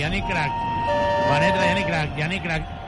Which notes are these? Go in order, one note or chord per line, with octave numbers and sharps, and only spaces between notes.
A#5
D5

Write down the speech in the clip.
Yannick Crac. Penetra Yannick Crac. Yannick Crac.